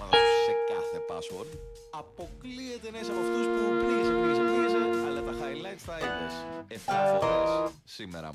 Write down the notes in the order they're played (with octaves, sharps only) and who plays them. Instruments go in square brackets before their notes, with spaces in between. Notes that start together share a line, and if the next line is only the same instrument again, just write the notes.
[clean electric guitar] A#4 G#5
[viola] A#3 F4
[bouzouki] E3 B3 F#5
D3 G3 F5 G5
E3 F4 A#4 D#5